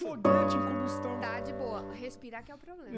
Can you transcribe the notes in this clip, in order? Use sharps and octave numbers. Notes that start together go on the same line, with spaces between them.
G2 C#5 C#6 D#6